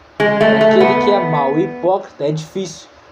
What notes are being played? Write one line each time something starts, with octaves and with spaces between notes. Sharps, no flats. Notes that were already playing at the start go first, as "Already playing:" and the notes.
G#3
A3
A3
B3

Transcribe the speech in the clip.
Para aquele que é mau e hipócrita é difícil,